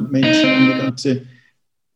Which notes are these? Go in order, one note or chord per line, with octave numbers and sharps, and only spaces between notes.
D#4
C4